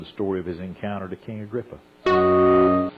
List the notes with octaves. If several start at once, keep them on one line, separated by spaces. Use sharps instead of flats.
F#2 F#4 D#5